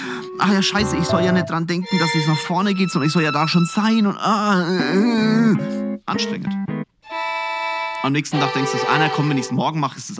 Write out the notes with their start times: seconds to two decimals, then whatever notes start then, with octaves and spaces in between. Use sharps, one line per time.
0.03 F#4
0.79 E2 C#3 A3 C4 D4 C5
1.09 G#2 B2 D#3 E5
1.87 A#4 A6 C7
2.65 E6
4.79 B3 D4 F#4 G4 D5
5.18 D#3 F#3 B3
5.55 G#3 C4 F4 C#5
6.14 G#3 A3 A#4
6.47 G3
6.68 D#3 G#3 A3 B3
7.07 E4 A5
8.34 G4 A4 B4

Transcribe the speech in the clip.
ach ja, scheiße, ich soll ja nicht dran denken, dass es nach vorne geht, sondern ich soll ja da schon sein. Und ah, äh, anstrengend. Am nächsten Tag denkst du, ah, na komm, wenn ich es morgen mache, ist es